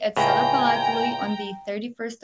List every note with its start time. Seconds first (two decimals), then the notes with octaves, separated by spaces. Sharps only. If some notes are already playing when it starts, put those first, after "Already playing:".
0.17 C#2 A2 G5 G#5 A#5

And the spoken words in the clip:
at Sala Palatului on the 31st